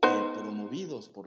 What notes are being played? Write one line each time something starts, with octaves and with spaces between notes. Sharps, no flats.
B3 D#4 C5